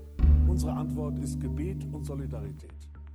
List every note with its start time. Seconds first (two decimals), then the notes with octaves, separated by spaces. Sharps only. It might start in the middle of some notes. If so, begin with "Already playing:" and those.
0.19 D2 B3